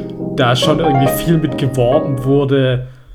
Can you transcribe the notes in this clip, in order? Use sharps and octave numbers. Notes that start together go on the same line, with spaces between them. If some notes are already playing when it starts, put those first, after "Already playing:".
Already playing: C2 C3 F3 G#3 D#4
C2 C3 F3 G#3 D#4
C2 C3 F3 G#3 D#4 C#5
G5
F5
D#2 C#3 G#3 D#4 D#5
D#2 C#3 G#3 D#4
D#2 C#3 G#3 D#4 C#5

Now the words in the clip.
da schon irgendwie viel mit geworben wurde,